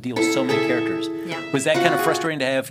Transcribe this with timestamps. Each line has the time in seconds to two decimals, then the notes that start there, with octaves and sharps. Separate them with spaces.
0.16 E4 A4
0.49 G#4 A4 E5 A5
1.32 E5
1.74 F4 F#4 F#5
1.99 G#4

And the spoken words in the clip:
deal with so many characters. Yeah. Was that kind of frustrating to have?